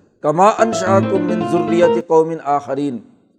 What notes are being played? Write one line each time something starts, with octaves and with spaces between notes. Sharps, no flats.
F4
E5
A2
C4
D4
A3
F4
F4
A3
A#4